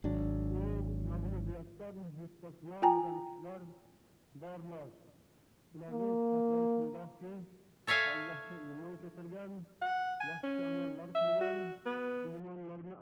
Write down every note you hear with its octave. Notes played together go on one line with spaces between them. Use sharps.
G#1 F#3 D4
F4 G5 G#5 A#5
A#3
A4 C#5 E5 F5 G#5
F#5
G#5
C#4
E5
F#4
B3